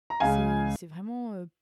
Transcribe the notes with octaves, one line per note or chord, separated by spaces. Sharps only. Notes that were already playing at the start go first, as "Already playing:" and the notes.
A#5
C#2 C#3 G#3 F5 G#5